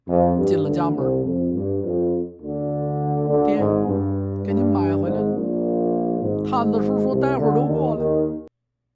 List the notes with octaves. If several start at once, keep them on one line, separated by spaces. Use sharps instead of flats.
F2
G2
D2 D3
C2 C3
F2
G2
F2
D2 D3
D2 D3
G#1 G#2
G2
G2
G#1 G#2
A#1 A#2
G#1 G#2
C2 C3
D2 D3
D#2 D#3
D#2 D#3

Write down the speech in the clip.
进了家门。爹，给您买回来了。探子叔说：“待会儿都过来。”